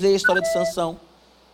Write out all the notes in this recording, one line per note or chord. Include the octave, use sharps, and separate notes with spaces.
F#6
A5
G6
E5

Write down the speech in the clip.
leia a história de Sansão